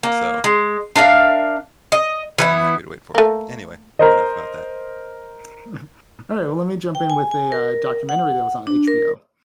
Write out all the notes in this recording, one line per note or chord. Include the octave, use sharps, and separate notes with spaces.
A#3
G#3
D4 A#4 E5 F5
D#5
E3 B3 E4
A3 A#3
A#4 C5 D#5
G5
G#5
G#5
A#4
F#5
D4
A#4